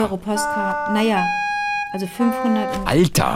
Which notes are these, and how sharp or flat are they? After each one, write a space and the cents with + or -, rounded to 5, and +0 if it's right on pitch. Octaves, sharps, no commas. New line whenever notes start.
D4 +10
G#5 -15
C4 -20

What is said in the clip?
Euro Postkarten. Naja, also 500 in Alter.